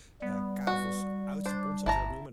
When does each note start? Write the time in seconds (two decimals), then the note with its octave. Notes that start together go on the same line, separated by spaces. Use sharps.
0.22 G3 B3
0.67 F#4
1.46 D4 C5
1.86 G1 E4 A5 A#5